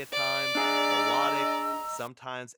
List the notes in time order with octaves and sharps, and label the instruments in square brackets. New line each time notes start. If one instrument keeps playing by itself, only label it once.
[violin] D5
[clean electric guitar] D4 G#4 [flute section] D#5 A#5 E6